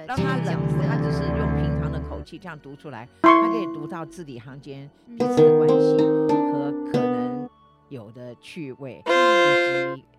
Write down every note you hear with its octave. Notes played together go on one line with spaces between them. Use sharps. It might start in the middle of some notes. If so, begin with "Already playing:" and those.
C3 E3 G3
D2 D3
E4 C6 C#6
B3
D#3
C4
D#4
D4
B3
F4 C5